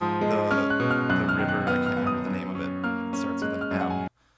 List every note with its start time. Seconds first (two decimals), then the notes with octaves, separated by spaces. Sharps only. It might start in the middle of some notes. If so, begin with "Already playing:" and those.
Already playing: G#2 F3 D#6
0.21 G#3
0.51 C#4 F6
0.70 F#6
0.80 B2
0.91 F6
1.09 F#2 F#6
1.29 F6
1.39 D#3
1.49 F#6
1.67 B3 F6
1.86 F6
1.97 B3
2.07 D#6
2.26 F#2
2.55 C#4
2.84 A#3 F6
3.13 C#4
3.42 G#3 F#6
3.61 F6
3.71 F#2
3.81 F#5
3.90 G#5